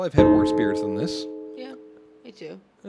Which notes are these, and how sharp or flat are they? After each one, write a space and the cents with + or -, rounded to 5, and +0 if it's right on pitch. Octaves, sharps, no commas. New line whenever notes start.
D#4 +0 A4 -35 C5 +0